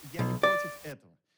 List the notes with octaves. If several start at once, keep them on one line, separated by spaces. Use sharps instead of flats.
B1
D5